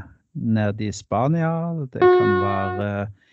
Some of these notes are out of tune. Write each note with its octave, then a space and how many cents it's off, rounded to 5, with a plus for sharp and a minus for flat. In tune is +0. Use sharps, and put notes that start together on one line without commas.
F#4 -40